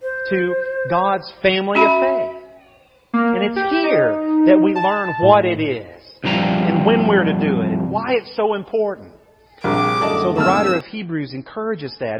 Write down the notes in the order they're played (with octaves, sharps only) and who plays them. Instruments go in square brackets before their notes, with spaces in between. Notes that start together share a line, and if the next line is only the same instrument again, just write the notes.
[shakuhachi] C5
[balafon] C#4 F#4 B5 [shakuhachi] E5
[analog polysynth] A#3
G4
D#4
A5
A2
[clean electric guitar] C2 G2 F3 G3 A#5
[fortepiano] A#1 [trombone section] C3 A#4 [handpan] G3 G4 G#4 [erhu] D6
[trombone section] F#2 A2 D3 [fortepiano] D5 D#5 A5
[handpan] D#3 A#3 C4 [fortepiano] A5 F6 [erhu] E6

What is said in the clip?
to God's family of faith. And it's here that we learn what it is and when we're to do it and why it's so important. And so the writer of Hebrews encourages that.